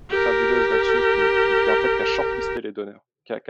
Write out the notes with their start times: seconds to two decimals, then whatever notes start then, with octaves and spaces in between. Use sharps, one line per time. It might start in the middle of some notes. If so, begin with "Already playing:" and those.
0.10 G4 A#4